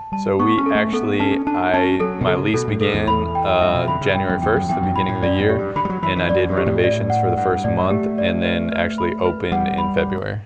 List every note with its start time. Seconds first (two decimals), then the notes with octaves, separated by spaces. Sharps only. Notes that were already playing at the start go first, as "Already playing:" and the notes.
Already playing: A5
0.12 G3 A5
0.39 B3 C#6
0.58 C#4
0.66 A4
0.75 A3
0.93 B3 A4
1.20 C#4 A5
1.47 D4 A5
1.74 C#4 A5
2.00 F#3 A4
2.21 B2
2.27 C#3 A4
2.54 B2 A4
2.68 A2
2.81 G2 A4
2.94 E2
3.07 E2 B5
3.35 G5
3.61 G2 E5
3.75 B2
3.88 D3 B5
4.01 C#3
4.15 G2 G5
4.29 F#2
4.42 E2 G5
4.56 F#2
4.69 E2 G5
4.83 F#2
4.95 A2 B5
5.08 A2
5.23 F#2 D5
5.40 F#2
5.50 G4
5.58 G2
5.76 D3 B5
5.85 G3
5.89 F#3
6.03 E3 B5
6.17 E3
6.29 F#2 D5
6.48 G2
6.57 G4
6.66 A2
6.84 D5
7.10 F#5
7.37 G2 F#5
7.50 G2
7.64 A2 D5
7.78 F#3
7.91 A3 G4
8.18 D5
8.45 B4
8.72 B4
8.98 B5
9.25 B4
9.52 G3 F#5
9.78 B5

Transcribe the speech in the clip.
So we actually, I my lease began uh, January 1st, the beginning of the year, and I did renovations for the first month and then actually opened in February.